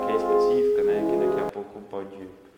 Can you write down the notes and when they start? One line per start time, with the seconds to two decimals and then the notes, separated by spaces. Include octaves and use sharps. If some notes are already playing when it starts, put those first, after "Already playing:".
Already playing: G#3 C4 F4
0.11 A4
0.29 G#4
0.85 C#3 E3 G#3
1.00 E4
1.10 F4
1.20 F#4
1.31 G4